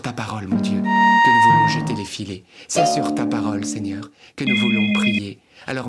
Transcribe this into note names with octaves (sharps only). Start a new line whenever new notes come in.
G3 A3 A#3
A#5
A1 D#3
D2 D#5 F5
G#3